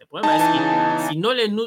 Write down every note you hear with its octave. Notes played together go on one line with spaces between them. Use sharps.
D#4 A5
G#5
E3 A5
C#3
B3
D#4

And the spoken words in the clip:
El problema es que si no le,